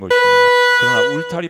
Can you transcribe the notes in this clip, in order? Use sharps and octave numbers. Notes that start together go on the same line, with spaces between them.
B4